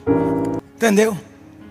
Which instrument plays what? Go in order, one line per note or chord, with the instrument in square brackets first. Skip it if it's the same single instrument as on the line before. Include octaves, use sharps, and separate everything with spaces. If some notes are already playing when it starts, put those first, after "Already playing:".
[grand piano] A1 G2 E3 G3 A#4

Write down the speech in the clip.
Entendeu?